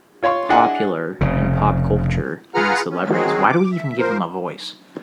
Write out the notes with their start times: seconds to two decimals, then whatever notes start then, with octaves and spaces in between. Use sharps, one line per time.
0.23 F4 C#5 F5 C6 C#6
0.49 D4 E4 G#4 D#5 F#5 G#5
1.21 F1 C#3
2.54 F4 G#4 B4 F#5 A#5 F6
2.90 B3 C#4
3.11 D#3 F#3 G#3 C4 F#4 G#4
3.49 D6
3.72 E5
3.98 F3 A#4 C5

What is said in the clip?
popular in pop culture and these celebrities, why do we even give them a voice?